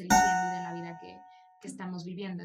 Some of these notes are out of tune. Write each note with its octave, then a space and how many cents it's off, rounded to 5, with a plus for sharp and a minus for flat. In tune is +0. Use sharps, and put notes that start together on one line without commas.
F#5 +0 A#5 -25